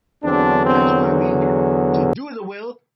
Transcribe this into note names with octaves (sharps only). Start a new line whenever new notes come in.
E2 D3 F#3 C4 D4
C4